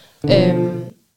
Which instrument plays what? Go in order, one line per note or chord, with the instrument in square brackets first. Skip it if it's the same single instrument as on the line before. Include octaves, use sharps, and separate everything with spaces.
[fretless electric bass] D3
B2
F3